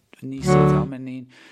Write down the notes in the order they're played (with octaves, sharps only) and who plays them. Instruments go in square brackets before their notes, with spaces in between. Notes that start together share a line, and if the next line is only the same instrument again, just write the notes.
[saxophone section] D2 D3 F#3